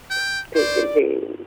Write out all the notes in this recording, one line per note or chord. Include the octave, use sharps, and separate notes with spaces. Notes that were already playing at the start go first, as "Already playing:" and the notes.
G5
C5 D5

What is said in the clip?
de,